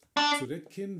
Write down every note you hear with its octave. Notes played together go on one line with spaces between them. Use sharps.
D4